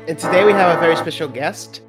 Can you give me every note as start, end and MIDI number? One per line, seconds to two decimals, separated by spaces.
0.23 1.02 46
0.23 1.02 50
0.23 1.02 52
0.23 1.02 60
0.23 1.02 62
0.23 1.02 63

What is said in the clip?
And today we have a very special guest.